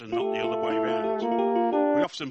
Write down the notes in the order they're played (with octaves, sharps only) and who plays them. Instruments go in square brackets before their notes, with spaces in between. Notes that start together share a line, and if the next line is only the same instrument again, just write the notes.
[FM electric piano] F4
[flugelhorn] A3 [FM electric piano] G4
[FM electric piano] F4
F4
E4
F4
G4
[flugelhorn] A#3 [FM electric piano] F4
[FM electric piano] F4
G4
F4
[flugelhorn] D4 [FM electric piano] G4